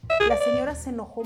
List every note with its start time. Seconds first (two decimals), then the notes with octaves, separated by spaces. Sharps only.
0.10 E5
0.20 G#4
0.30 D5
0.40 D5